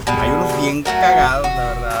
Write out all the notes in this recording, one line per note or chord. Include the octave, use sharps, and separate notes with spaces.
B2 G3 G#3
F#3 A3 F#4 A#4
F#4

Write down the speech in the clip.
Hay unos bien cagados, la verdad.